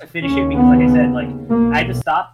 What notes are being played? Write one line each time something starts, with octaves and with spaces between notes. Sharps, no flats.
D#2 C#3 C#4
B3
B1 B2 A#3